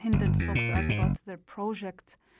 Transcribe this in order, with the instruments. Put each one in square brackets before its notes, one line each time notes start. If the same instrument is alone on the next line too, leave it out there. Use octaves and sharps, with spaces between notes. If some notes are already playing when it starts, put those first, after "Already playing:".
[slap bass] F#1
G1
E2
A#2
D#2
G#2
F#1